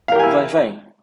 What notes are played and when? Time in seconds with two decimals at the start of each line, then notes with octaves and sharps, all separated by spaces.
0.08 F5
0.12 A#4
0.16 G4
0.19 G#5
0.23 E4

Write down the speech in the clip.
vai-vem.